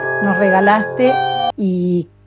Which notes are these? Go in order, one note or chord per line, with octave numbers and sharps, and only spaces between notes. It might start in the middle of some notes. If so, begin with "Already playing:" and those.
Already playing: F2 C3 G#5
F3
F2
C3
G#2 G5
A#3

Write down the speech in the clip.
nos regalaste y